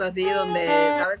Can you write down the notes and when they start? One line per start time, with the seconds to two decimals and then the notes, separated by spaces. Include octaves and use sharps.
0.23 G#4
0.67 D4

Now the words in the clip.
así donde sabes